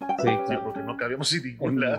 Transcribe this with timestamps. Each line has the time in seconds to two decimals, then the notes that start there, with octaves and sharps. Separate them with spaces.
0.01 C#4 G#5
0.09 G5
0.18 B4 E5
0.27 G4 G5
0.38 C#4
0.57 G4
0.76 C#4